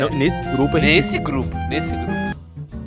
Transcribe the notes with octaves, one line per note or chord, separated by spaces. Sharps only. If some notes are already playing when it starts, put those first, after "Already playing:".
F3 A#5
F3 G5
F3 F5
C#2
C#2
G#3
E3
E2
E2 G5
E3 F5
E2 G5
G3 G#5